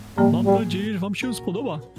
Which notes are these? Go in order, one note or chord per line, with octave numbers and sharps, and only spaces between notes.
A2 F3 G3 A#3
G3